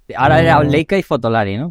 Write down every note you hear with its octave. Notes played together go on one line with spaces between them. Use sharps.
F2 C3